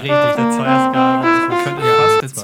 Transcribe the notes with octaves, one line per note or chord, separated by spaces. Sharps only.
D4
A#3
C4
C4
E4
F4
A4